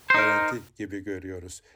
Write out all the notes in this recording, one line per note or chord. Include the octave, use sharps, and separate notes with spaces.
D#4 A#4 C5